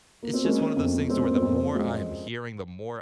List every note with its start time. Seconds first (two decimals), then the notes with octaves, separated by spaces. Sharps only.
0.23 A#3
0.34 C4
0.45 G#3 A#3 C#4
0.77 F2
1.10 G#3 C4
1.22 A#3
1.35 C4
1.42 F2
1.75 G#3